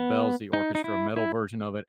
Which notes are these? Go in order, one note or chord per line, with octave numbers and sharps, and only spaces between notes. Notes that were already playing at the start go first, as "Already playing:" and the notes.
Already playing: B3
D#4
D#4
E4
E4